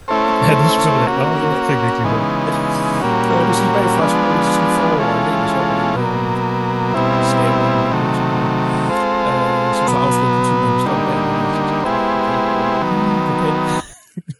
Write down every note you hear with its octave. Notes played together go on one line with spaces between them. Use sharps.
A3 C#4 E4 A4 C5
A#3 C#4 F#4
C#3 E3 G#3 B3 D#4
A#2 G3 A#3 C#4 F#4
F3 G#3 B3 D4
E3 G#3 C#4 F4 A4
B2 F#3 A#3
B2 G3 C4 E4
C3 D#3 F#3 A3
G#3 C4 F4 A4 C5
B2 F#3 B3
D3 G3 A#3 D#4
G#3 B3 E4 G4 C5
D#3 F#3 B3